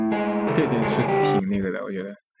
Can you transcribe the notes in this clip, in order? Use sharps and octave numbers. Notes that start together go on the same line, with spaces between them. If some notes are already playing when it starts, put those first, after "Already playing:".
Already playing: A2
G#3 G#4
E2 C#3 A4
G#3 G#4
A3 A4
G#3 G#4
G3 G4
D3